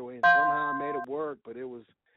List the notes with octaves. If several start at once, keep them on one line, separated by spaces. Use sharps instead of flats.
F5 C6 G6